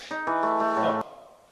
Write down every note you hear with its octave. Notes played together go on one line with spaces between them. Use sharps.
D#4
E3
A3
A3
A2